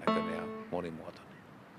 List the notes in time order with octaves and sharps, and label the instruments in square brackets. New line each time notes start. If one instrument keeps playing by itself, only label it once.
[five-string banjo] A3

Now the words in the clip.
näköinen ja monimuotoinen.